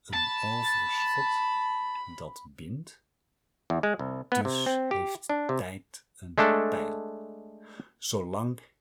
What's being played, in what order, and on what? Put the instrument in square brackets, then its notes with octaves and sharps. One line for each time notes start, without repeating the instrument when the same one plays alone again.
[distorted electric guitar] A5 [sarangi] B5
[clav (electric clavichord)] E2
G#3
C2
B3
C3
C4
G4
D4
C3
G#3 A3 D4 A4